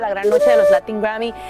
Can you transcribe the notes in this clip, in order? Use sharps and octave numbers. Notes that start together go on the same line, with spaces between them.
G#4
B4
D5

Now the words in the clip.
la gran noche de los Latin Grammy.